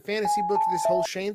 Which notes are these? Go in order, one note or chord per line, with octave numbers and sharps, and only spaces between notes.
G#5
A5
E5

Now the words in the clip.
fantasy book this whole Shane